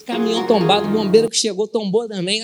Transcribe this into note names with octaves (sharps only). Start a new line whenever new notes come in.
F#3 F4 G#4
F#4 A#4
F#2
F4 G#4
D#3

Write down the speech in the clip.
Caminhão tombado, bombeiro que chegou tombou também.